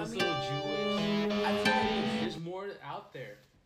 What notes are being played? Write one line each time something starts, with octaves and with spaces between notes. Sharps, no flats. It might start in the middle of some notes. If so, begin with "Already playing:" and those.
G4 D5
G#3
E4 B4
C5 D#5
A3 B4 G5 A5